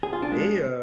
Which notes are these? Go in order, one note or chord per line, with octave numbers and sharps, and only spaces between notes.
G#4
F4
D4
G#3